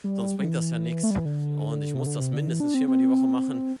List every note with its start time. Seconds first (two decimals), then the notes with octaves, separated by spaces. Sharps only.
0.04 G3
0.39 G3
0.44 E3
1.03 A3
1.11 G3
1.18 E3
1.25 D3
1.94 C3
2.06 D3
2.20 C3
2.33 D3
2.47 E3
2.60 D4
2.74 C4
2.88 C4